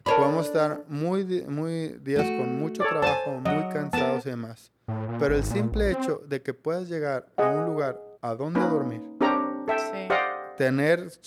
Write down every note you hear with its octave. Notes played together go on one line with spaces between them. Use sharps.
D4 A4 A#4 C#5 D5 B5
A3 F#4
A4 C#5 D5
C5 G#5 A5
F#3 D#5 F#5
B3 A#4 A5
A2
A#2
G#1
A#2
A#1
C4
G#4 D#5 F#5
A#3 C#4 D#4 B4
C4 D4 G4 A#4 C#5 A#5
A4 E5 G5
G4 C5 D5 D#5 F5 F#5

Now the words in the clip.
Podemos estar muy, muy días con mucho trabajo, muy cansados y demás. Pero el simple hecho de que puedas llegar a un lugar a dónde dormir. Sí. Tener